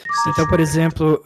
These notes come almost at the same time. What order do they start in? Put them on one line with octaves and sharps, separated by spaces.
A#6 D6 G#6 A#5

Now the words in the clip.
então, por exemplo,